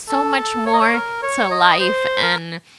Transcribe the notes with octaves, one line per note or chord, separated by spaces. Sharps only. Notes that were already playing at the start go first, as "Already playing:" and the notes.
A4
A4
C#5
D#5
C#5
A#4
C#5
D#5
C5
A#4